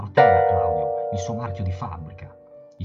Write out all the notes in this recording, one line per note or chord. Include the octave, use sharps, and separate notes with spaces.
A#4 B4 D5 F5 F#5 A#5